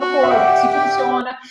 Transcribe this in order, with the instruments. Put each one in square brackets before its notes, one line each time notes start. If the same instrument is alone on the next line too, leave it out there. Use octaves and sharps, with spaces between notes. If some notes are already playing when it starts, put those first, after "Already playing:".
Already playing: [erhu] F#4
[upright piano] E5
[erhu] G4 [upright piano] F#5
[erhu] G4